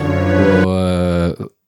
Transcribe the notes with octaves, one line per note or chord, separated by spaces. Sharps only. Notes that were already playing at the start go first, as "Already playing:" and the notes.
Already playing: F#2 D3 F3 C#5
B4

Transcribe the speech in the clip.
Og eh,